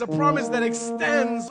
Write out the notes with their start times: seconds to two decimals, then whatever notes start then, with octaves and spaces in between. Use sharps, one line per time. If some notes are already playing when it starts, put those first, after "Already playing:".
0.08 D#3
0.38 A#3
0.68 A#3
0.98 A#3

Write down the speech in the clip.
a promise that extends